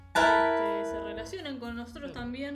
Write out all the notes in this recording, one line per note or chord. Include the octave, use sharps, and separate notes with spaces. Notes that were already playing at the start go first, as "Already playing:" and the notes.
E4 A#4 B4 A5